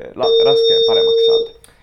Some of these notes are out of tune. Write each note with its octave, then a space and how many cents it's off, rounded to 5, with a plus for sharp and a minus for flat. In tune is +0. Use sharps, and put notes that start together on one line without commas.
A#4 -35